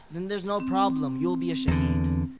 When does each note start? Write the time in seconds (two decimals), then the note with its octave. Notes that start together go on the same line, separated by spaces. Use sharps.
0.60 C4
1.68 E2 D3